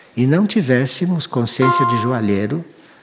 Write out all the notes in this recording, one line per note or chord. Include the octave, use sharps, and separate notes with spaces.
F4 C6